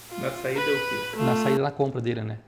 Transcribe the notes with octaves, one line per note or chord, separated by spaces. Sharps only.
F4
B4 B5
A3 F4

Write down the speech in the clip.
Na saída é o quê? Na saída da compra dele, né?